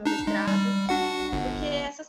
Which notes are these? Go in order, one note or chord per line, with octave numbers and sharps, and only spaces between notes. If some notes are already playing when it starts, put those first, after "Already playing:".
D4 D#4
G#3
G3
D4 F#4 F#5
G1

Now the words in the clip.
meu mestrado porque essas